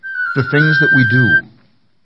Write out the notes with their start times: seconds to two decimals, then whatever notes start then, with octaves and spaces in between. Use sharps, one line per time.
0.04 G6
0.15 F#6
0.26 F6
0.55 F#6
0.62 G6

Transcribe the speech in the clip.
the things that we do.